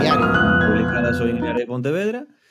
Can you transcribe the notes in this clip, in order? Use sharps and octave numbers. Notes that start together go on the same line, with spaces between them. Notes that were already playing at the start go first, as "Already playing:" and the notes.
Already playing: G#2 F3 B3 G#6
D#6
F6
F2 F3 B3 F#6
G#6
F2 F3 B3 F#6
D#4